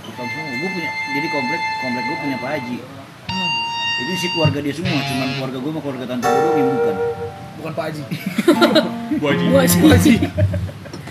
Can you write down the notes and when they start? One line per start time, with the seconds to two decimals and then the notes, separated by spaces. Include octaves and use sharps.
0.17 A5 C7
3.29 A#5
4.85 C#3
6.23 G3 F#4 A4 A#4
8.54 A#3 A5
9.28 F3 G#4
9.81 A#3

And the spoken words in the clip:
Gua punya jadi komplek komplek gua punya Pak Haji. Hmm. Itu isi keluarga dia semua, cuman keluarga gua sama keluarga tante gua doang yang bukan. Bukan Pak Haji. Bu Haji Gua aja. Bu Haji.